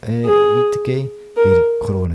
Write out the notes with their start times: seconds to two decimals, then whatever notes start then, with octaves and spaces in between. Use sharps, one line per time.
0.25 G#4
1.36 A#4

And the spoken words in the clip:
äh, weitergeben. Weil Corona